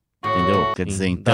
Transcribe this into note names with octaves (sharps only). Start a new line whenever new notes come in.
A2 F#4
F#3
A3